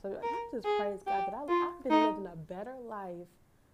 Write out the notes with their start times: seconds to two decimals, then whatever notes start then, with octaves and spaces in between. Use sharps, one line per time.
0.23 A#4
0.64 G#4
1.07 G4
1.48 F4
1.90 D#4